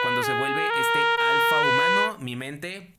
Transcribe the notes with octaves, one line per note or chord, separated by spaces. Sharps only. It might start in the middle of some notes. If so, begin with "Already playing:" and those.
Already playing: B4
G#4
A#4
A#4
B4